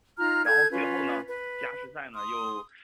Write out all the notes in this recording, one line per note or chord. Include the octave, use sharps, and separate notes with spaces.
D#4 F4 A#5 F6
A4 G6 G#6
C#4 F4 B4
B4
C6 D#6